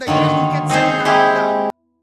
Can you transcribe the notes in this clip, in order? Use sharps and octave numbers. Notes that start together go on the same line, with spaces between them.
D3 D#3 F#3 A#3
C4 D#4 G#4 C5
G#3 C4 E4 G4